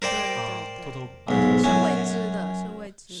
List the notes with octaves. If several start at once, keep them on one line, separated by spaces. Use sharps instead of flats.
A#4 C5 D5 G5
B1 G#2
F#2 C#4